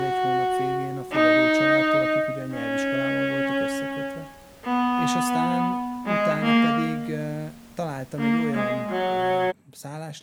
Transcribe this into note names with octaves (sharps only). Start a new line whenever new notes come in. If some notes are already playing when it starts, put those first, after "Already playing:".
Already playing: F#4
D#4
C#4
B3
G#3
A#3
A#3
G#3
F#3